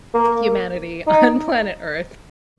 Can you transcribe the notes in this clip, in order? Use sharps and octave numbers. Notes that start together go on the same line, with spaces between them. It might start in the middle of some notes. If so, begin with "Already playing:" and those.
A#3
D#4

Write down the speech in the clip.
humanity on planet Earth.